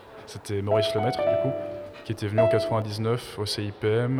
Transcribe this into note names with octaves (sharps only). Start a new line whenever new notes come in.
E5
F#5
D5
E5
E5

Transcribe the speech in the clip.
c'était Maurice Lemaître, du coup, qui était venu en 99 au CIPM.